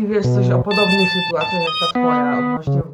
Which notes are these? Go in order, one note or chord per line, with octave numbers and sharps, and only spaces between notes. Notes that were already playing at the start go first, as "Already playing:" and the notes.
B2
A5
A5
D#6
B3
C#3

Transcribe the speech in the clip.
wiesz coś o podobnych sytuacjach jak ta Twoja odnośnie,